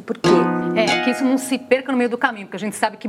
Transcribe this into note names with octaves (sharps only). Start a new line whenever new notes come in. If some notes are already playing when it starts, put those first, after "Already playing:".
F3 B3 D#4
D#5 F5 F#5 G#5